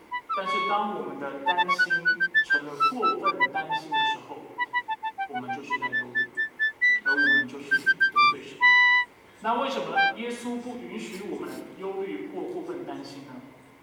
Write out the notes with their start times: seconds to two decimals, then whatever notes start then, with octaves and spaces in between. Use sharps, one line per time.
0.11 B5
0.30 E6
0.34 D6
0.45 C#6
1.46 A5
1.57 A5
1.68 C#6
1.79 F#6
1.90 G6
2.05 F#6
2.20 G6
2.35 A6
2.50 G6
2.80 E6
3.03 E6
3.25 D6
3.40 B5
3.54 G5
3.70 A5
3.92 A5
4.58 B5
4.73 B5
4.88 A5
5.03 A5
5.18 G5
5.33 F#5
5.48 G5
5.70 B5
5.82 B5
5.92 A6
6.15 A6
6.37 A6
6.60 A6
6.82 B6
7.06 F#6
7.16 G6
7.27 A6
7.71 G6
7.86 G6
8.01 G6
8.16 D6
8.61 B5
9.95 G5